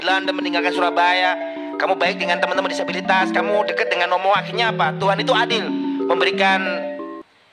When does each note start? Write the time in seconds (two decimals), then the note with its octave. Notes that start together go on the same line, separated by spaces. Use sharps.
0.09 D4
0.25 D4
0.42 D4
0.58 A4
0.75 D4
0.91 E5
1.08 D4
1.24 E5
1.41 E5
1.56 D4
1.73 G4
1.90 C#4
2.05 F#3
2.22 D5
2.39 D5
2.55 C#4
2.72 D5
2.89 F#3
3.05 A3
3.21 E4
3.37 B4
3.53 D5
3.70 B4
3.87 D5
4.03 D5
4.20 D5
4.36 E3
4.53 F#4
4.69 E3
4.85 E3
5.01 E3
5.18 D4
5.34 F#4
5.51 G3
5.68 C#4
5.84 C#4
6.00 G4
6.17 G4
6.33 G3
6.50 C#4
6.66 D5
6.83 D5
6.99 E4